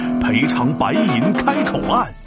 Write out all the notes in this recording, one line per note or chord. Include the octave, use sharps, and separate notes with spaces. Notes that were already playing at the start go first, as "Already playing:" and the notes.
Already playing: E2 B2
E2 B2
E2 D#4
B2
F#4
D#4
C4
G2 E3
D#4
C4
C4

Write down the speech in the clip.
赔偿白银，开口岸，